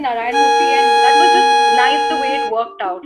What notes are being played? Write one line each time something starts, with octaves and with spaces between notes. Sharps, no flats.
A#4 G#5